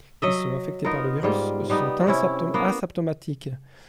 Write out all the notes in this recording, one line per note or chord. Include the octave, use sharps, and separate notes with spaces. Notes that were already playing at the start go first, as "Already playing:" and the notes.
F#3 D#5 E5
B3 D#4 F4 A#4
G#2 G3 F4
G3 B3 D#4
C3 C#4 E4
A#3 B3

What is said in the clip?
qui sont affectés par le virus sont asymptomatiques.